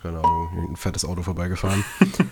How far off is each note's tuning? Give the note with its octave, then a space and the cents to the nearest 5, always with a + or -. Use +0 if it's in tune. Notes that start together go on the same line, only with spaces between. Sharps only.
B5 -45